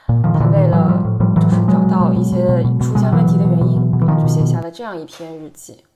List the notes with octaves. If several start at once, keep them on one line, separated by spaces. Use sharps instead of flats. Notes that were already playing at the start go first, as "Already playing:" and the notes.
A#2
A#2 D#3 F3
D#3
A#2 D3 E3
A#2 D#3
A2 E3 F#3
A2 F3 G3
A2
A2 F3 G3
A2 E3 F#3
A2 F3 G3
B2 F#3 G#3
B2
B2
B2
B2
B2
B2
B2
B2 G#3
G3
B2 E3 F#3
B2
B2
B2
B2
B2
E3
B2 D#3 F3
B2
B2